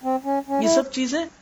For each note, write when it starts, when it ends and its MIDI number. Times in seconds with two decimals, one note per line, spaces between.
0.03 0.16 60
0.24 0.39 61
0.48 0.60 61
0.62 0.78 64